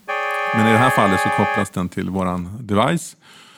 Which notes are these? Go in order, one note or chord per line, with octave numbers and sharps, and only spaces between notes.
G#4 C#5 D5 G5 G#5